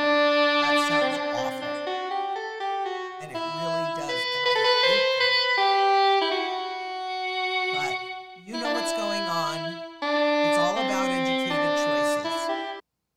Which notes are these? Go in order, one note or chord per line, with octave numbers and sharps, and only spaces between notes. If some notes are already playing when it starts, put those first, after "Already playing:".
Already playing: D4
C4
D4
C4
D4
F#4
G4
A4
G4
F#4
E4
B4
B4
A4
B4
C5
B4
G4
E4
F#4
E4
D4
E4
D4
C4
D4
E4
G4